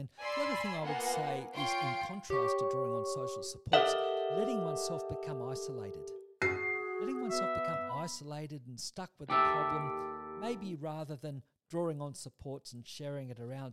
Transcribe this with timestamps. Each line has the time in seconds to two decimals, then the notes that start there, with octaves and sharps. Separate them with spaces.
0.20 D5 G#5 B5 C6 E6
0.81 A#3 B3 F4 F#5 G#5
1.53 F4 C#5 G5 C6 D7
2.30 G4 C#5 C#6
3.73 G4 A4 A#4 D#5 E5 F#5
6.42 F#4 G#4 C7
7.30 B3 E5
7.89 B5
9.29 D#2 G4 A4 E5